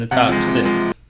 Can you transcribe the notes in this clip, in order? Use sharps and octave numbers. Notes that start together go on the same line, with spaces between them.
C3 F#5
F3 G#3
C3
F3 G#3